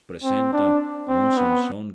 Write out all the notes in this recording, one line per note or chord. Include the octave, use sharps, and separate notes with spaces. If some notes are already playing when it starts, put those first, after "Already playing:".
C4
D4
C4
B3